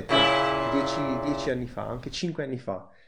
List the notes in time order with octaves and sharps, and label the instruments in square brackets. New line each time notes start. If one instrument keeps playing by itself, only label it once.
[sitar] A#2 C#3 E4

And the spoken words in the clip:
detto dieci, dieci anni fa, anche cinque anni fa,